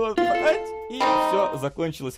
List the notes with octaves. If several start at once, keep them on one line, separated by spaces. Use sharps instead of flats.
F4
A4
G3 C4 D#4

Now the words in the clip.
вот ать, и все закончилось